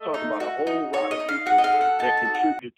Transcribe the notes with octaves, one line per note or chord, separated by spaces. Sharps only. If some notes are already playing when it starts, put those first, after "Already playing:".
Already playing: A3 D#5
D#4
F#4
D#4
D#4 C#5
D#5
D#4
F5
F#4 F#5
D#5
F5
A4
F#5
D#4 A5
A5
F#4
F#5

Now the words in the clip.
talking about a whole lot of people that contribute